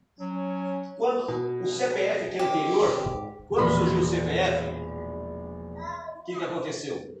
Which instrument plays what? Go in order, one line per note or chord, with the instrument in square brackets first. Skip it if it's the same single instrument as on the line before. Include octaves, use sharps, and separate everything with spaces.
[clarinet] F#3 [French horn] C#4
[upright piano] B2
[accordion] D#3 C4 [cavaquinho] G4
[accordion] G#2
[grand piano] E1 A#1 B5 C6